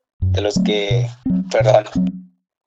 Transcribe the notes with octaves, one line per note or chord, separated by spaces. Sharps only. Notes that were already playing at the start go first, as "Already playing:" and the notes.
F#2
F#3 A3 C4
B2
F#3 C4
B2
F#3 C4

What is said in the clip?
de los que, perdón,